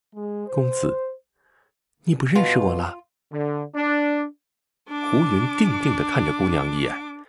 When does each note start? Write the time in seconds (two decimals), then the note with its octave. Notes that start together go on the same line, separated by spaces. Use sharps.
0.15 G#3
0.48 C5
2.35 B2 F4
3.32 D3
3.75 D4
4.89 D4 D6